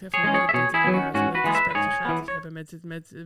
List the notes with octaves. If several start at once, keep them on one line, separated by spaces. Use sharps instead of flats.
G#4 C#5
G#3 C#4
G#4 C#5
E5
B2 G#4 C#5
E4 G#4
F#3 B3
C#4 F#4
G#2 C#4 F#4
F#4 B4
E3 G#3 B3
B4 E5
B4
G#2 G#4 C#5
E3 B3
C#5